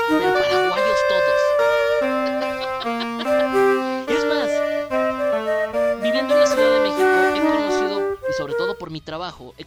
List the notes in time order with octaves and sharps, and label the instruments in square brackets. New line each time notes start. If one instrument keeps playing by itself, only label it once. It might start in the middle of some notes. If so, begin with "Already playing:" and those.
Already playing: [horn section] A#4
[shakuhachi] D#4
F#4
[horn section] D5
[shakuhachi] F#4
[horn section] C5 [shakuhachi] D5
[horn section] A#4
C4
C4
A#3
[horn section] C4 [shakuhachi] D5
[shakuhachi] G4
[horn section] D4 [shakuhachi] A#4
[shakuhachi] D#5
[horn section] C4 [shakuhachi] D#5
[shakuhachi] D5
[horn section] A3
[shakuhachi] D#5
[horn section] A#3 [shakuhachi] D5
[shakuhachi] D#5
[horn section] C4
[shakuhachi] D5
D5
[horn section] D4 [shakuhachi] C5
[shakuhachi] F#4
D#4
F#4
G4
C5
A#4